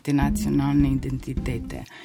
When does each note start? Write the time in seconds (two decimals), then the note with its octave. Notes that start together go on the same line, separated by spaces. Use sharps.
0.22 G#3
0.80 D4
1.37 C4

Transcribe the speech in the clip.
te nacionalne identitete.